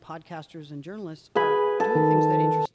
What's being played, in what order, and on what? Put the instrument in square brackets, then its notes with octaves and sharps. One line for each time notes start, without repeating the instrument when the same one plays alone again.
[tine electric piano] G#4 B5 [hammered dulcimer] B4 G#5
[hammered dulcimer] A4
[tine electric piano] D#3